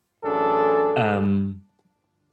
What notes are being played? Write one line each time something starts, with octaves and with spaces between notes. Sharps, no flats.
A1 F#2 D4 G#4 A4